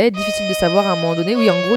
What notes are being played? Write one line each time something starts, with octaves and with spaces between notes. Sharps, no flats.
D#5
C#5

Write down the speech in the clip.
Difficile de savoir à un moment donné. Oui, en gros,